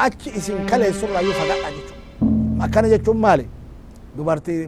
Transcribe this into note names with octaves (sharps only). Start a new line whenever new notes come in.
G3
G4 C#5 B5 C6 D6 E6
E1 A3 C4 C#4